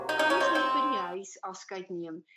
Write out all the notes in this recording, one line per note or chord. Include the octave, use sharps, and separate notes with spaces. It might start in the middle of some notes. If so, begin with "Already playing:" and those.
Already playing: C3 F#3 A#3
D#4
D#4
C#4
C4
C4